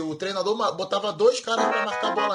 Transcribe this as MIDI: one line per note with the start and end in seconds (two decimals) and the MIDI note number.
1.57 1.70 57
1.57 1.70 59
1.57 1.70 60
1.57 1.70 64
1.57 1.70 68
1.71 1.84 70
1.71 1.84 73
1.71 1.84 75
1.71 1.84 79
1.71 1.84 88
1.91 2.02 71
1.91 2.02 75
1.91 2.02 78
1.91 2.02 80
2.03 2.14 60
2.03 2.14 64
2.03 2.14 65
2.17 2.27 61
2.17 2.27 68
2.17 2.27 71
2.17 2.27 75
2.17 2.27 80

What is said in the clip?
o treinador botava dois caras para marcar bola